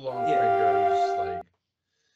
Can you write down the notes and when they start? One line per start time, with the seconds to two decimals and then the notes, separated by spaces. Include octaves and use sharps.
0.15 G4 F5